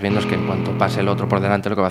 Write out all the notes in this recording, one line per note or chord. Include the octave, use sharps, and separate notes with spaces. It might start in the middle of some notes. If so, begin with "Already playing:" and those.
B2 G#3